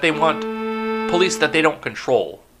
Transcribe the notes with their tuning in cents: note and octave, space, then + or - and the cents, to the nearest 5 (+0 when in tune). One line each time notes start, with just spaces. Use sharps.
A3 +20 A4 +0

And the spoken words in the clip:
they want police that they don't control